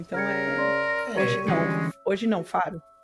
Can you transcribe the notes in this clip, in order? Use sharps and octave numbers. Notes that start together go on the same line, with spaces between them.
C#3 A#4 F6 G#6 C#7
D5 C6
G3 C#5 C#6 D#7
D3 E3 G#3 C#4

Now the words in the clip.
Então é. É, Hoje não. eu- Hoje não, Faro.